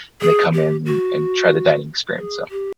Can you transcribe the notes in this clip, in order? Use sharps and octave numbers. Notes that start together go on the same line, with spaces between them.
G#4
G4
F#4
G#4
G4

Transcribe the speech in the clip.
and they come in and, and try the dining experience. So